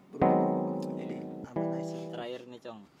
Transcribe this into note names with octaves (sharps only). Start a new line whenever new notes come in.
D#3 F#3 G#3 B3 C4
E3 G3